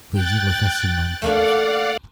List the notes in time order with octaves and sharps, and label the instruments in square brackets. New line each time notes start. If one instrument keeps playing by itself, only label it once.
[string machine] G5 F#6 A6
[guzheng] A3 A#3 D4 [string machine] D5 F5 F#5